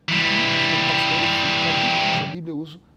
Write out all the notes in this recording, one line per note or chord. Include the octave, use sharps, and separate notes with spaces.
E3 G3